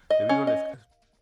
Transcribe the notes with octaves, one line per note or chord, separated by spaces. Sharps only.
D#5
C#4
D#5